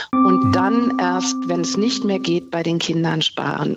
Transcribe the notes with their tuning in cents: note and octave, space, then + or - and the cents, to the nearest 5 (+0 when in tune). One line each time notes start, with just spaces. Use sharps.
C4 -5 D6 +0